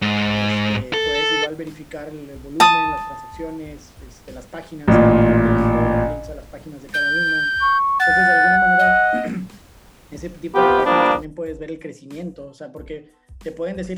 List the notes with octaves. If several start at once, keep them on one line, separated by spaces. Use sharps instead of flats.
G#2
A4
A5 D#6
A1 A#2
G6
C#6
F#5 A6
D#5
C3 B3 F4 G4
F3 G3 A#3 B3 D4